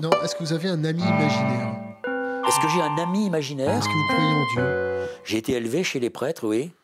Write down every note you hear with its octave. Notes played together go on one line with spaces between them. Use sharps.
D5
A2 G3
C4 B4
G5 A5 A#5 C6 D6
G#2 G#5 A#5
C6
A#3 C4
F#2 F#3 B4 F#5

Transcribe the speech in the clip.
Non, est-ce que vous avez un ami imaginaire? Est-ce que j'ai un ami imaginaire? Est-ce que vous croyez en Dieu? J'ai été élevé chez les prêtres, oui.